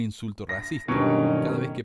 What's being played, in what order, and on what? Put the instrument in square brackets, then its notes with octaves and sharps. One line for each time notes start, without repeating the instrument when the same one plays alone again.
[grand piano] A#6
[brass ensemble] G1 D#3 [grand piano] B2 F#3 C#4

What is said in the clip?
insulto racista, cada vez que